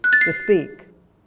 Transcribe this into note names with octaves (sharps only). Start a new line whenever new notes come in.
F#6
A6
C7